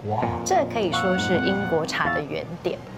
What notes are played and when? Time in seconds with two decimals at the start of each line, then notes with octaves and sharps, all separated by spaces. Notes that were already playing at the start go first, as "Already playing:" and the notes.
0.22 F2 A#2
0.92 F5 F#5 C#6 E6
1.18 G#2
1.34 G#1
2.05 E2 F5 C#6 E6 A6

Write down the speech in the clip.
哇，这可以说是英国茶的原点。